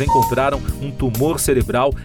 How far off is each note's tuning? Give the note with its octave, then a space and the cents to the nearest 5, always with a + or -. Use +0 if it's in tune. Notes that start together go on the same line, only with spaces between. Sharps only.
A#5 -30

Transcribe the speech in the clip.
encontraram um tumor cerebral